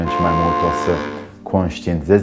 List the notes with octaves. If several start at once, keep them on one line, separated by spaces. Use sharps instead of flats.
D2 F4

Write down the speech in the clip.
în ce mai mult, o să conștientizezi